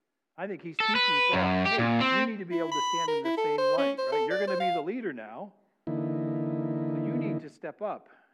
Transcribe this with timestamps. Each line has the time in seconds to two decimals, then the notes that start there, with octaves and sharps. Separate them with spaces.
0.80 A4
0.95 B4
1.33 F#2
1.65 G4
1.79 A#2
2.01 C4
2.51 E4
2.71 B5
3.08 A#4
3.25 E4
3.37 A4
3.58 C5
3.78 C#4
3.98 C5
4.12 A4
4.30 D5
4.47 C5
4.60 F5
5.87 D3 E3 A#3 D#4 E4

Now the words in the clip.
I think he's teaching Saul, hey, you need to be able to stand in the same light, right? You're going to be the leader now. So you need to step up.